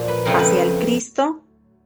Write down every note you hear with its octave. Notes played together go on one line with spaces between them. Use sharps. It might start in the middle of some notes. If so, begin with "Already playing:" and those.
Already playing: A#2 F3 A#3 D5
B4
F2 C#3 F3 A3 A#4
B4